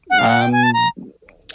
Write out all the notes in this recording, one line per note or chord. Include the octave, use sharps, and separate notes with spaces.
F#5
F5
F#5
G5
G#5
A5
A#5